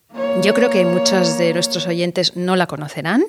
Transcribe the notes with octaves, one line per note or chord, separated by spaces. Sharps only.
A#3 C#5